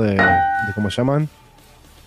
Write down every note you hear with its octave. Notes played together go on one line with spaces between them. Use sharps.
G5 F#6 A#6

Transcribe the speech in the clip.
De, de cómo se llaman.